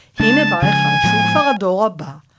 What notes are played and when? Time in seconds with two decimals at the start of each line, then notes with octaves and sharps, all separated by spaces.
0.19 C#3 G#3 D4 A5
0.62 C#3 F3 G#3 G#5
1.03 A2 F3 G#3 B3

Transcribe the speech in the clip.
הנה בא אחד שהוא כבר הדור הבא,